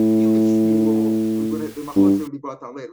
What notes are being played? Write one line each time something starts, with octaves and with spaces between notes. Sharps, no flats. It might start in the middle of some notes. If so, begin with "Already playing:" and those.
Already playing: A2
G2